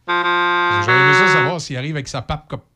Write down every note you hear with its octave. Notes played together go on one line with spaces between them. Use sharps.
F3
F3
F#3